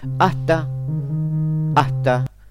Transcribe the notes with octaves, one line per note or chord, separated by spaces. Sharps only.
C3
D#3
C#3
D#3
D#3
C3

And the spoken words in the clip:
hasta hasta